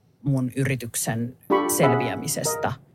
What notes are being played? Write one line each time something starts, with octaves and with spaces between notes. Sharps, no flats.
D4 F4 G4 A4 B5 C#6
C#4 G#4 E5 F#5 B5
A#4 D#5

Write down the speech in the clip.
mun yrityksen selviämisestä,